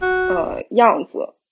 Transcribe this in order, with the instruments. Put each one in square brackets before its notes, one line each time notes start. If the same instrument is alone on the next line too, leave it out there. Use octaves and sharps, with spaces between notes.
[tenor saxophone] F#4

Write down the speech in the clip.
呃样子